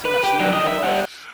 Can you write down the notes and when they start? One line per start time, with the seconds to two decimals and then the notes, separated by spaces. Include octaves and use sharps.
0.05 B4
0.24 G4 G5
0.40 F#3 D4
0.53 D#3 D#5
0.67 E5
0.84 G3 F#5